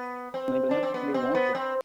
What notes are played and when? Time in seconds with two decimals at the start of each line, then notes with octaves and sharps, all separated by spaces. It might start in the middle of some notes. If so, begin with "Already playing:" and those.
Already playing: B3
0.34 C4
0.71 D4
0.83 C4
0.94 B3
1.14 C4
1.35 B3
1.55 C4